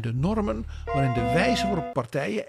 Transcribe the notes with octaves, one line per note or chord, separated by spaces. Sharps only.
D1
A#4 F5 C6
C2 F#3 B3 C4